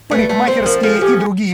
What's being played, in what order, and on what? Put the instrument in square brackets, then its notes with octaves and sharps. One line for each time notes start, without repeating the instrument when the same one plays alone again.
[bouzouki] A3 [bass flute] B4
[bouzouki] A3
C4
[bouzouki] F3 [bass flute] A#4
[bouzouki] F3 [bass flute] A4
[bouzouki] C#4 [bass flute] G4